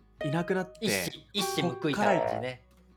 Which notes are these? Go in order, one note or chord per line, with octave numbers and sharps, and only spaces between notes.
D#5
F#4 G4
A#1 E5 A#5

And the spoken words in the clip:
いなくなって、一矢、報いた感じね。